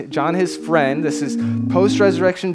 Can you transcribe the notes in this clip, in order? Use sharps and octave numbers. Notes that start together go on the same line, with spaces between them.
D#4
A#4
G4
A#3
D4
D4
A#4
A#3
A2
C4
C4
D#4
G4